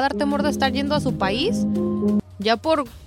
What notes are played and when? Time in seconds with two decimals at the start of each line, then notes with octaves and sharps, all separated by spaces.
0.12 G#3
0.39 F2
0.66 C4
0.93 D#3
1.20 C4
1.48 G#2
1.75 F4
2.02 G#3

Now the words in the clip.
dar temor de estar yendo a su país. Ya por